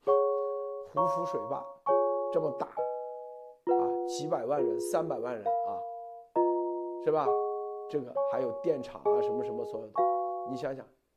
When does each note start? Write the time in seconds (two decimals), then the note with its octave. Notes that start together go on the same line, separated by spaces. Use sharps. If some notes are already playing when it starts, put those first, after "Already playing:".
0.07 G#4 C#5 F#5 C#6
0.97 C#5 F5 A#5 C#6
1.86 F4 G#4 C#5 G#5 C#6
2.77 B4 D#5 G#5
3.67 F4 B4 F#5
4.56 F4 G#4 B4
5.45 A#4 F5 B5
6.36 F4 B4 D#5 A#5
7.25 G#4 D#5 F#5 C#6
8.16 C#5 G#5 C#6
9.05 G#4 D#5 G#5
9.96 F#4 B4 F5 G#5 C#6